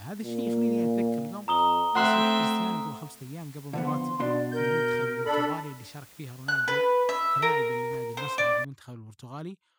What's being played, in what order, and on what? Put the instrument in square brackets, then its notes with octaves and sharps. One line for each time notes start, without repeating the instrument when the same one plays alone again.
[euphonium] A#2
[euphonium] F2 [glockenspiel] A#5 D#6 G7
[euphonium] A3 [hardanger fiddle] C4 E5 [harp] F#5 C6 F#6
[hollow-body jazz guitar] D3 F3 B3 [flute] F#5
[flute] C6
[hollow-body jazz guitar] B2 D4 C6 [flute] D5
[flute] A#4 [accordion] G6
[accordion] D4 A4 B5
[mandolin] F#6
B4
E5
A#4
C5
D5